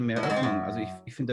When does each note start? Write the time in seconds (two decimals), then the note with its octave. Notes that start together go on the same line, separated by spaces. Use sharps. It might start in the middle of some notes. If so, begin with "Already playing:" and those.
0.16 A2
0.23 F#3
0.30 G#2
0.36 C4
0.43 F#2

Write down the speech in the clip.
mehr Öffnung. Also ich, ich finde,